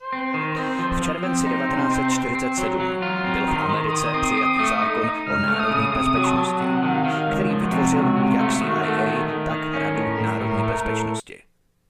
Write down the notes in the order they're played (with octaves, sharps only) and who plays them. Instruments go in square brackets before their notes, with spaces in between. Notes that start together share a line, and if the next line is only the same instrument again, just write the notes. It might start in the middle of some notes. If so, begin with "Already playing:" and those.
Already playing: [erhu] C5
[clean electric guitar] C4
D#3
[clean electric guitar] C4 [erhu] C5
[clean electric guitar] F3
F3
[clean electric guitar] C4 [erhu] C5
[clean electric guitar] D#4
C3
C4
C4
C4
[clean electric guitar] F#3 [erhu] A#5
[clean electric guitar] F#3
F4
[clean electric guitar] C4 [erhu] A#5
[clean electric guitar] D#3
[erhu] C6
[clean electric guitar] D#3
[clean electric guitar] D#3 [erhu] D#6
[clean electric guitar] C4
C4
A3
D#4
D#4
[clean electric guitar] C#2 [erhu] F6
[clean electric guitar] A3
[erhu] D#6
[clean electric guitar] C#3
[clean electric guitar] C3 [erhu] D#6
[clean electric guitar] F#3
[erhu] A5
[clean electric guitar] F#3
[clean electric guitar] C3 [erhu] F#5
[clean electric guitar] D#3
[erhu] F5
[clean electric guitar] D#3
C#2
F3
[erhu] F#4
[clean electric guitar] C3
[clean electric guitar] C#2 [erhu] F#4
[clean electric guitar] C3
[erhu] F4
[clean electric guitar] A3
[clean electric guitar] D#3 [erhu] F#4
[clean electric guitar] A3
D#3
D#3
D#3
C#4
[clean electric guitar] A2 [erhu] A#4
[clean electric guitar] A2
A2
A3
A2